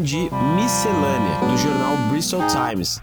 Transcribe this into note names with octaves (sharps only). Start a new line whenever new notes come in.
E3
C3 F3 G3
G2 F#3
F#3 G#3 B3 D4
G#2 D#4 G5 G#5